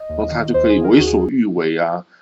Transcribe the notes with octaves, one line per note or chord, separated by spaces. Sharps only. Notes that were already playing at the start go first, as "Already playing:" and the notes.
Already playing: D#5
D#2
D#3
D#2 C5
G#4
D#3
A#4
G#4
D#2 F#4
G#4